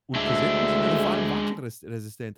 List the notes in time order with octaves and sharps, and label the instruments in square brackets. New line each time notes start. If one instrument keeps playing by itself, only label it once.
[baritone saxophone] D2 [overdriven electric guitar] G#3 D4 [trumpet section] E5